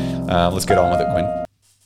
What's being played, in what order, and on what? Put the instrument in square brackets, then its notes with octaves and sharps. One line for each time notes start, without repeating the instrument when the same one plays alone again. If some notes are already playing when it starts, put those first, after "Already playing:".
Already playing: [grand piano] C2 C3 F3 D#5
F5
F5
D#5
D#5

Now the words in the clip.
um, let's get on with it, Quinn.